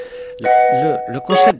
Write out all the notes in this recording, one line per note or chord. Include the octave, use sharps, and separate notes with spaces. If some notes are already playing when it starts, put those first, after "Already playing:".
Already playing: B4
B4 D#5 F#5
G#4 C#5 F#5 C#6